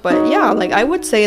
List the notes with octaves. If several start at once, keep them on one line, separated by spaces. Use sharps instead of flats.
D#4 F#4 C#5